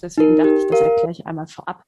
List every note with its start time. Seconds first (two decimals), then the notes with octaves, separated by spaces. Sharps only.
0.18 D#4 A#4
0.44 G4
0.72 A#4 F5